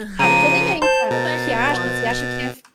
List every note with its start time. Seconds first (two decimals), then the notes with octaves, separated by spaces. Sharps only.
0.19 C#3 F3 A#5 D6 D#7
0.82 C5 A5 G6 E7
1.11 B2 A#4 A6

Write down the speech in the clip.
Ah, não tô nem aí, cara. O é que, que acha? importa. Se acha que é,